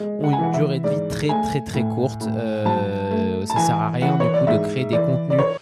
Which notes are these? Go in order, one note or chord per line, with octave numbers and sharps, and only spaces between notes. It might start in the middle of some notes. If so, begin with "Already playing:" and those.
Already playing: G#3
F#5
G#5
E3 F#5
E5
G#2 D5
A3 G#5
A2
A2
F#3 A5
A3
A5
E3 G#5
E3 F#5
C#5
D5
G#2 E5
E3 D5
D5
C#5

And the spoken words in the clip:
ont une durée de vie très très très courte. ça sert à rien du coup de créer des contenus.